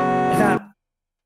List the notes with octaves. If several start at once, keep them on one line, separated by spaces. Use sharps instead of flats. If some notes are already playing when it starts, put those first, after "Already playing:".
Already playing: C#3 F#3 B3 F#4
C#3 E3 A#3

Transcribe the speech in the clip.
O sea,